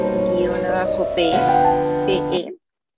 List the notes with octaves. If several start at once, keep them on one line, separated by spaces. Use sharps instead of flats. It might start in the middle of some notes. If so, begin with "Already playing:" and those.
Already playing: B2 G3 A#3 D#4 C5 C#5 A5
C#5
B4
C#5
D5
D#5
E5
F5
D3 F3 G#3 B3 F#5
F#5
G5
A5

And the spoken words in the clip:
guion abajo P, PE.